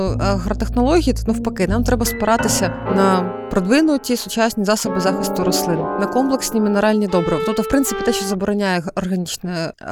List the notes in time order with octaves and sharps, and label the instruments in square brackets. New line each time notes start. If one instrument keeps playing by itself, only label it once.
[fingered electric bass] A1 A2 B3
A1
A#3
G1 F#2
[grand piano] A#3 B6
A1 A#2 C4 A#5 F#6 E7
G#3 A#3 C4 G4 A4
[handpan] G#3 C4 A4 C#5
G3 G#3 C#4 D4
D4 F#4 G4
F4 G#4 B4 C5
A4
[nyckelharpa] A4
G4